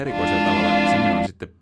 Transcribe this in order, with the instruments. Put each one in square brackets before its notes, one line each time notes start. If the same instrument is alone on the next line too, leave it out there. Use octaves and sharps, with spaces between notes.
[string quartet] F2 E3 G#3 D4 F4